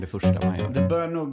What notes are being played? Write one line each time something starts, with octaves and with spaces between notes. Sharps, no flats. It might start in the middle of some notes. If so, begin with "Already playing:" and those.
F#2
F#2
G#2
F#2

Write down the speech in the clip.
det första man gör. Det börjar nog